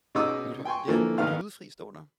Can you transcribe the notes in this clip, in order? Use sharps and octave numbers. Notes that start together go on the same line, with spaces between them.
B2 C#4 D#4 G#4 D6 E6
G5 G#5 C6 C#6
D3 E3 F3 A#3
A1 D#3 B3 F5 F6